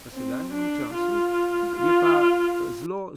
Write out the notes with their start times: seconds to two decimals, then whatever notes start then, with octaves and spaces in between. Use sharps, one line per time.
0.13 C4
0.53 D4
0.94 F4
1.76 F4